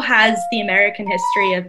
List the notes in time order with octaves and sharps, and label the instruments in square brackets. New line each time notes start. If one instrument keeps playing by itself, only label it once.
[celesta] F5
A#5
[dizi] B5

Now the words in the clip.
has the American history of